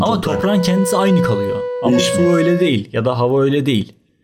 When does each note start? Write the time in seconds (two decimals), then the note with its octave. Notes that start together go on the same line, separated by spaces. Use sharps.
0.27 B4
1.91 C#5